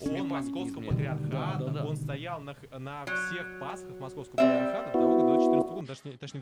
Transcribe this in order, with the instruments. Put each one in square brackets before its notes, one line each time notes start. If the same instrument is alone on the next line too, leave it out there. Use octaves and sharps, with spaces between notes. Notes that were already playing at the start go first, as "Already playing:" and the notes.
[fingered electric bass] C#4
B2 D3 D#3 G3
[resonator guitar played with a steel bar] F#3
G3 C4 E5
[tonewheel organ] B3 E4 F#4